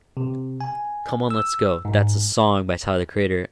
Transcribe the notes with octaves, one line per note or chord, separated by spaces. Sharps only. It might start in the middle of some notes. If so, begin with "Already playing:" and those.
C3
G#5
E6
G#2